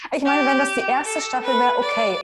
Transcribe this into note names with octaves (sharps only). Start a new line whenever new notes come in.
G4
A4
B4
D5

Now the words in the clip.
Ich meine, wenn das die erste Staffel wäre, okay.